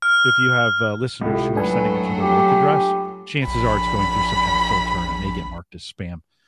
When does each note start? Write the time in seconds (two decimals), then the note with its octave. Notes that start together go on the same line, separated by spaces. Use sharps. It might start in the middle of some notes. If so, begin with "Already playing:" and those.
0.02 F6
1.21 C#2 A2 C3
1.55 F#3 A3 D4 B4 G#5
2.20 G4
3.48 A#1 B5